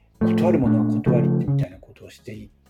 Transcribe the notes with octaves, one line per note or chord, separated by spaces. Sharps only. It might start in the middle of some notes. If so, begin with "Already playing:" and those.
A2 F3 A3
A#2 A3 D4
C#3 F3 A3
C#3